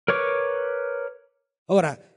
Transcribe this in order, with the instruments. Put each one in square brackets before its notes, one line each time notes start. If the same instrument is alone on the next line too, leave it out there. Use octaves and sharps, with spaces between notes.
[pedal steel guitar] A#4 B4 C#5 C#6 D6